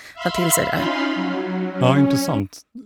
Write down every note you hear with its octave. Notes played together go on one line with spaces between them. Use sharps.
E5 F5 B5 C6
C#4 D#4 F4 F5 B5 C6
F#3
C#4